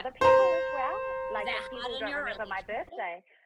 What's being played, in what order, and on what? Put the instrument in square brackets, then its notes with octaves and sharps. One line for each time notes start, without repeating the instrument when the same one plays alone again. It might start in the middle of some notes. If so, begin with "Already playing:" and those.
[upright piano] C5 A#5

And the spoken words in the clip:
other people as well. Like if people don't remember my birthday.